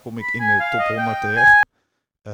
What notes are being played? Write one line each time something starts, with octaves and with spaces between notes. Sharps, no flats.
B5
G#5
F5
D#5
G5
G#5